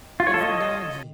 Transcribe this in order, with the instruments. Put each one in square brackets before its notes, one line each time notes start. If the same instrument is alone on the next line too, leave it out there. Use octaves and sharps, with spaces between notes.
[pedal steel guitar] F4
C#5
A4
D#5